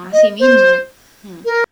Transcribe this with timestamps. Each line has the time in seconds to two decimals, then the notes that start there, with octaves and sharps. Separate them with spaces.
0.13 D#5
0.40 C5
1.45 A#4